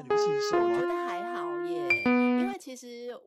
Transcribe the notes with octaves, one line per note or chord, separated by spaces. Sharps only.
G#4
F4
D7
B3